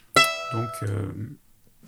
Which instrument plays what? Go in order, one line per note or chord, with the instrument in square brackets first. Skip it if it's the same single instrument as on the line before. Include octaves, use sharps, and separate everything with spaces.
[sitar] E5